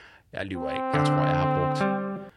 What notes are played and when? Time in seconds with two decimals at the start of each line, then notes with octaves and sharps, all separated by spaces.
0.55 C4
0.94 D3
1.81 G3